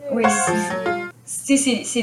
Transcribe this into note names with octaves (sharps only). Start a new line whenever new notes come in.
C5 F5 F#5 C#6 G#6
F3
F#3
F4